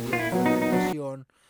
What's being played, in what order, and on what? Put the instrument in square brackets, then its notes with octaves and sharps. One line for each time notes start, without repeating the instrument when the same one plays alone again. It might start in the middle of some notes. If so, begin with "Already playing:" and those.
Already playing: [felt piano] A#2
[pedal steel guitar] F4
E4
[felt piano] F#3 B3
[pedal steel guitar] D#4
D#4
[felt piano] F#3 [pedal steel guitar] D4